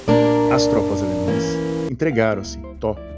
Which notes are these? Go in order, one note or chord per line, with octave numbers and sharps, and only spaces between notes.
A#2 A#3 D4 A#4 D5
E3 A#3 C#4